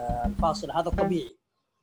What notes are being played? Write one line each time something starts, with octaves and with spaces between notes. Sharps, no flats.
A#3
G#3
G#3
F3
G3